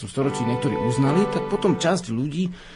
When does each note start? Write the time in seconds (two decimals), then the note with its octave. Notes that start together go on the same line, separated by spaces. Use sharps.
0.21 D3 G3 B3 D4 F#4 A4 B4
1.06 D3 G3 B3 D4 F#4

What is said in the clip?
storočí niektorí uznali, tak potom časť ľudí